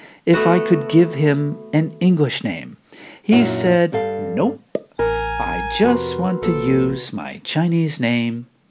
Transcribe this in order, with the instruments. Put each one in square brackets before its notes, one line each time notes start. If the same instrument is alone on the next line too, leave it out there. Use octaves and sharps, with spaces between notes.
[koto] A3 B3 F#4
[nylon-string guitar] F#2 A#2 F#3 D4 E4 F#4
G2 G4 A4 F5
[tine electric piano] A1 [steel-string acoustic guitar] A#4 [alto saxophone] G#5
[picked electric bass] F2 C3 [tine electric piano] F#4 B4 C6
[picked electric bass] A#1 F3 A#3 [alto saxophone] A4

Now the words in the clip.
if I could give him an English name. He said, Nope, I just want to use my Chinese name,